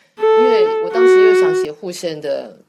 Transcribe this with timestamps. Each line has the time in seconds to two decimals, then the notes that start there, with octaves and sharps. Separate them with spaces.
0.20 A4
0.93 F#4